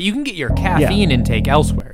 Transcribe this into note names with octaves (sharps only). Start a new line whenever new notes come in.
E1 C#4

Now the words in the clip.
You can get your caffeine intake elsewhere.